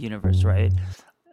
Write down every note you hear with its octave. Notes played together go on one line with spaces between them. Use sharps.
F#2